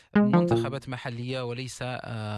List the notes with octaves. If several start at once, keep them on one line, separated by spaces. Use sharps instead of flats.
G#3
F3
A#2